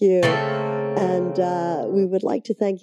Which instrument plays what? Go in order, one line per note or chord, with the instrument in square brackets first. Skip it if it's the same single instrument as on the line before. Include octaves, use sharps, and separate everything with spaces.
[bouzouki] C#3 A3 A#3 C4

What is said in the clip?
you. And uh, we would like to thank